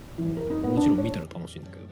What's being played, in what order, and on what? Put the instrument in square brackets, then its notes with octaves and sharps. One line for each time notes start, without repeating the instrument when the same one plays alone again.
[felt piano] E3
A#4
D#4
B3
D4
C#5